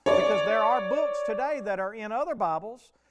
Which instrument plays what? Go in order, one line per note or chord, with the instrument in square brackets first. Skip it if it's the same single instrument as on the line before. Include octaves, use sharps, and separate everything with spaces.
[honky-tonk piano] C#5 D5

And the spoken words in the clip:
Because there are books today that are in other Bibles